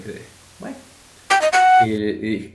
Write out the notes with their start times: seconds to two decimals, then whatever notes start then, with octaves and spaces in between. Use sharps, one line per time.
1.30 G5
1.41 D#5
1.53 F#5